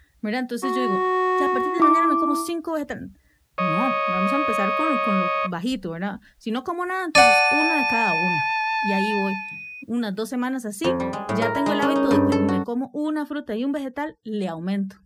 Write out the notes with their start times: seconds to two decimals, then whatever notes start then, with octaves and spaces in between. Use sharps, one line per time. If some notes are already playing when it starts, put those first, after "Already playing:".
0.63 F#4
1.80 E4 D6
3.58 C#5 D#5
7.15 D5 F#5 A5 D#7
10.84 F2
11.00 G3
11.13 G#3
11.29 A2
11.42 A#4
11.55 E4
11.66 G#3
11.82 C#4
11.95 D#4
12.11 G2
12.32 A4
12.48 F#4